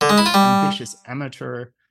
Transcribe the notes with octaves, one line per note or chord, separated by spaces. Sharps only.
D3
G#3
E4
F4
G3